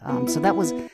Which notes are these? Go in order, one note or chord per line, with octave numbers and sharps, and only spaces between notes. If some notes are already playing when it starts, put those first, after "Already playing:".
B3
E4
E4
B3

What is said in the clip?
Um, so that was